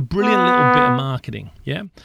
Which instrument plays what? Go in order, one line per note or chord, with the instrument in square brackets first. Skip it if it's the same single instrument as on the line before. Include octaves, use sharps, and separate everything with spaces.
[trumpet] B3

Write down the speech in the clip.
brilliant little bit of marketing. Yeah.